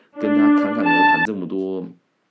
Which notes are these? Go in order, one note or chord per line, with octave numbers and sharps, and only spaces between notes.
D4
A5